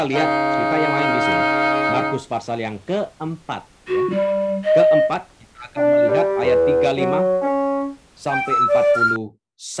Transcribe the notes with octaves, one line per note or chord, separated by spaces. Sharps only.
C#3 D#4 F5
F#4
G3
D#5
D4
G3
E2
F#3
C#4
G5
E6
D5
F6